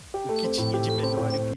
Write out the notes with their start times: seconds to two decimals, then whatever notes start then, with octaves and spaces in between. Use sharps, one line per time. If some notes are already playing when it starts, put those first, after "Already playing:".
0.14 G4
0.29 A3
0.44 C4
0.58 A2
0.74 G4
0.88 A3
1.03 C4
1.18 A2
1.32 C4